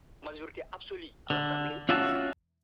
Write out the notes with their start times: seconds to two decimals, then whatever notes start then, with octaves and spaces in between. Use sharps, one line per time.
1.30 D3
1.89 C#4 F4 F#4 E5 F#5 A5